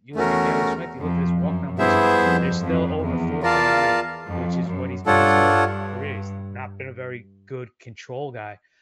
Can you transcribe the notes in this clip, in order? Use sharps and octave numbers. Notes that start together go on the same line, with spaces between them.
E2 A3 C#4 F#4 A#4
F2
F#2
G2 B3 E4 G#4 C5 E5
F2
F2
E2
F4 A#4 D5 F5 A5
F2
F#2
G2 D4 F4 A4 C#5 F#5
G2